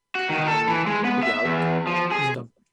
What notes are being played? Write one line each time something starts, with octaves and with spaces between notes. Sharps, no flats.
F#4
D#3
A4
E3
G#3
B3
E5
E2
F3
G#4